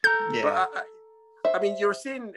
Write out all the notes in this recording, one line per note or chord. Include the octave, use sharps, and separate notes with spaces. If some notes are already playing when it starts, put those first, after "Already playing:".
A4 A#5 G6
C5 E5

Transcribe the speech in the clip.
Yeah. I, I, I mean you were saying